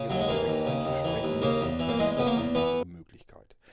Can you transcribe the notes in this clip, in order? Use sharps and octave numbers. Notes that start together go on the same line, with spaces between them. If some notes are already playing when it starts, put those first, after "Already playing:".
Already playing: C#3
D#2 F#3
G#3
E3 A#3
D#2
C#3
D#2
E3
D#2
C#3 A#3
E2
E3
A#3
E2 G#3
C#3 B3
A#3
E2
E3 B3